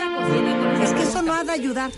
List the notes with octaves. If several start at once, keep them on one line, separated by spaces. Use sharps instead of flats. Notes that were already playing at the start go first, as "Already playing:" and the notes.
Already playing: F4
D3 F3 A#3 D4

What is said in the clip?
la cocina con esa Es que eso no ha de ayudar.